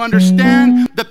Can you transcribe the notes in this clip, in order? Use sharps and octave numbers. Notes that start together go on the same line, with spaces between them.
F#3
B3